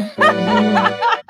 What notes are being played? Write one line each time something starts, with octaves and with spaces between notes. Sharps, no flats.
A2 G3 B4 D5 F#5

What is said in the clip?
Ujú.